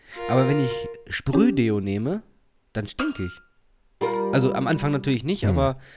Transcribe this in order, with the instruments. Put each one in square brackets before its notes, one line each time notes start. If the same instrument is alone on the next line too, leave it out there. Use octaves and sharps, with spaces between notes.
[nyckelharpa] F4 A#4
[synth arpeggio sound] C#4 G4
[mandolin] F6
[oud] G3 F4 A#4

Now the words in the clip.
Aber wenn ich Sprühdeo nehme, dann stinke ich. Also am Anfang natürlich nicht, Hm. aber